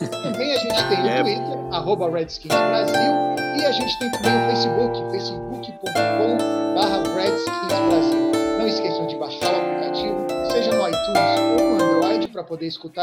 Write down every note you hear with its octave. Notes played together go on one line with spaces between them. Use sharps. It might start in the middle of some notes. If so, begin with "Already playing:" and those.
Already playing: A#2 F3 A3
E5
F5
E5
A5
C3 F3 A3 G5
C3 F3 A3 D4 F5
F5
G5
G5
G5
A5
G5
A5
A#2 G3 A#3 G5
G5
A2 E3 A3 D4 F5
A4
G4
A4
A#4
F4
A2 G3 D4 E4
F4
G4
A4
D3 F3 C4
E5
C5
D5
E5
A2 G3 D4 F5
E5
D5
C5
A4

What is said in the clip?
Também a gente tem o É. Twitter, arroba Redskins Brasil, e a gente tem também o Facebook, facebook.com barra Redskins Brasil. Não esqueçam de baixar o aplicativo, seja no iTunes ou no Android, para poder escutar